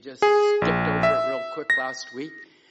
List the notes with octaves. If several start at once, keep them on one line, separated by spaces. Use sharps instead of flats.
G#4
A#1
E5
A#6